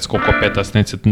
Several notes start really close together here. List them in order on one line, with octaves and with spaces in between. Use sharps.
C4 A#3 D4 E4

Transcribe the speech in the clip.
skoko, 5 asistencija,